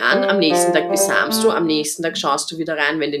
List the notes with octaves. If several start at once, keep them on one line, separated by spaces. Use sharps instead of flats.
G3
F3
G3
A3